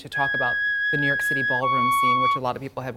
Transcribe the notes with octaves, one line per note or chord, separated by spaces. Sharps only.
G#6
C#6